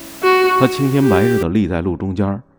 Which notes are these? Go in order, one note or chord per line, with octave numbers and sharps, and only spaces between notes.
F#4
G4